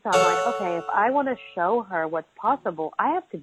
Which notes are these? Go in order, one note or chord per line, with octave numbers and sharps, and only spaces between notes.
A4 C#5 F5 F#5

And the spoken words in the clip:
So I'm like, okay, if I want to show her what's possible, I have to